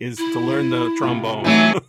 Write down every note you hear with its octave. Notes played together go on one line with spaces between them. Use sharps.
E4
C3 F4
E3 F#3 A3 C4 D#4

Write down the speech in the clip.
Is to learn the trombone.